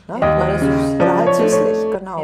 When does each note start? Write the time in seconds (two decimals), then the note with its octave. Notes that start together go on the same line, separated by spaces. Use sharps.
0.22 D#2 D#5
0.62 C#3
1.00 F3 D5
1.26 C#5
1.39 A3
1.52 C#5